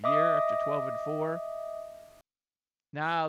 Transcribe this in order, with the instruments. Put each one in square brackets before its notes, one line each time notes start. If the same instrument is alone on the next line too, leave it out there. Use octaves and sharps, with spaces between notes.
[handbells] D#5 E5 D6 D#6